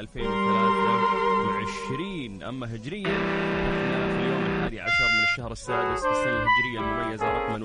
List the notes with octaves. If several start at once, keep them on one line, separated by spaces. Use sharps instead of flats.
G3 A#4 C6
E3 G3
F5
F#3 F#4 G#4 A4 B4
D4 C5
B5
G3 E4
A#3 C4 C#4 G#4 A4